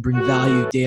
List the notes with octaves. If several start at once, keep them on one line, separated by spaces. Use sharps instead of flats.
E3 A3 C#4 F#4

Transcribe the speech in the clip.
bring value day